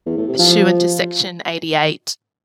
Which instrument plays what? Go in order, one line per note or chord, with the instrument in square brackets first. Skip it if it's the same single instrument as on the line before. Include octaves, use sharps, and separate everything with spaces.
[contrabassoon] E2
A2
C3
F3